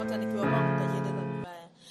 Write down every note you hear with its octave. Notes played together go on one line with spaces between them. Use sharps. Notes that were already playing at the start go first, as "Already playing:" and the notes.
Already playing: A2 A3 C5
C#3 F3 A3